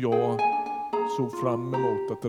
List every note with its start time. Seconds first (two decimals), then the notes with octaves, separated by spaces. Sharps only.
0.12 G#4 G5
0.39 G#5
0.52 D4
0.66 G#5
0.93 G#4 A#5
1.33 F4
1.74 G4 A#5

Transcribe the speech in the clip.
jag såg fram emot att det